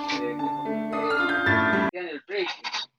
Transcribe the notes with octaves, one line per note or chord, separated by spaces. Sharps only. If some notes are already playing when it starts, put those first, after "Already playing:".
Already playing: D4 A5
D3
D3 A5
A3
D4 D#6
F6
F4
G6
A2 A6
G3